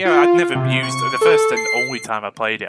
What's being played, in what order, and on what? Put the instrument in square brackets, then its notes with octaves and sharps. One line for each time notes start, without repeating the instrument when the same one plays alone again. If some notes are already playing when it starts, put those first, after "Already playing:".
[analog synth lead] F4
C3
C#6
A4
C7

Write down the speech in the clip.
yeah, I'd never used the first and only time I played it.